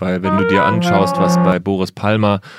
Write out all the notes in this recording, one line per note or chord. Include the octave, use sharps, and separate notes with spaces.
D#4
A#4
B4
F3
F4
C#4
F3 C#4